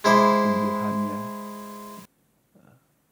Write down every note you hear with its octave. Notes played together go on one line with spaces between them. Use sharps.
G#3 E4 C5 D6